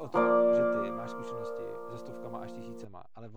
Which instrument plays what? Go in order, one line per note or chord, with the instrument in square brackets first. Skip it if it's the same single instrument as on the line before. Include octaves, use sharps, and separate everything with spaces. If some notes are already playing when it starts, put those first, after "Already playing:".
[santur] F3 A#3 D5